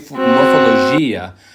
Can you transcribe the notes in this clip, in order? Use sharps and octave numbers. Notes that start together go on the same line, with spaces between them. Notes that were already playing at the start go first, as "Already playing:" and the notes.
C4 F#4